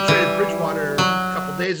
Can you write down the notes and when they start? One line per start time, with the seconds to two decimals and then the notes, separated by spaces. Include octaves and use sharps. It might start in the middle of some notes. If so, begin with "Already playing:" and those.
Already playing: G3
0.08 E3
0.98 F#3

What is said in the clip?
traded Bridgewater a couple days